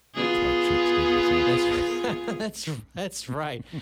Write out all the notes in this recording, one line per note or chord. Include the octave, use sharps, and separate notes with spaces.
B3 F4 G#4